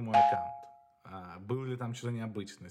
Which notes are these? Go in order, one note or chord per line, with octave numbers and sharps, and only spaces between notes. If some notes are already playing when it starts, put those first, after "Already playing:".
F5 G#5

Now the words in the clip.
мой аккаунт, а, был ли там что-то необычное,